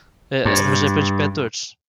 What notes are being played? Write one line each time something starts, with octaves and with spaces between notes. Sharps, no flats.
G2